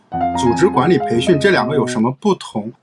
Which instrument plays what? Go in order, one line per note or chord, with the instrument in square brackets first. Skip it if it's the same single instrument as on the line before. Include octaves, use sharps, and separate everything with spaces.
[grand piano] F2 F#5
F5
F2 A#5
G#5
F2
G#3 F#5
G#3
F5
F2
D#5
G#3
B2 D#5
B2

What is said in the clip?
组织管理培训这两个有什么不同？